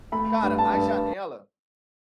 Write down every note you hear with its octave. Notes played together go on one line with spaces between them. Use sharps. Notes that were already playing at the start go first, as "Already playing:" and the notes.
A3 B5
G2
A5
G2